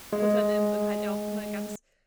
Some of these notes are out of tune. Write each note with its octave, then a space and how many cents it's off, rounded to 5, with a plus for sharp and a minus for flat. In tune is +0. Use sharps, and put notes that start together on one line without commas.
G#3 +5